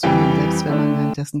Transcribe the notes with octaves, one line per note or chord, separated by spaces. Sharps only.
F2 E3 G3 G5
D3 A3 D4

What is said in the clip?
zu hören, selbst wenn man währenddessen